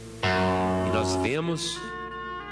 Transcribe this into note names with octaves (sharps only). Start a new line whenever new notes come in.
F#2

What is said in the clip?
E nós vemos